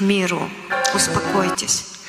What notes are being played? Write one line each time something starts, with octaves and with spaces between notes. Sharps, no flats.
C5 C#5 G5 F6 G6 A6
F2
E3
C#4 E4 F#4 C#5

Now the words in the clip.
миру, успокойтесь.